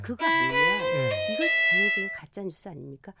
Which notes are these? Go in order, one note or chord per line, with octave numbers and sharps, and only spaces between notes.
E4
B4
C5
D#5
E5